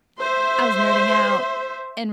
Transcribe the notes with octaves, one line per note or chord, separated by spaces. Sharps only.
C5 E5